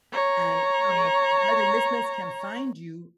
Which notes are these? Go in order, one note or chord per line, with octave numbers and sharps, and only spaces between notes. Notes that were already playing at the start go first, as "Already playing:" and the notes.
C#5 A#5